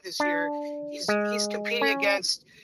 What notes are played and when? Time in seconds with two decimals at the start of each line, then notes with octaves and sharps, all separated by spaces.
0.20 D4
1.08 G#3
1.81 C#4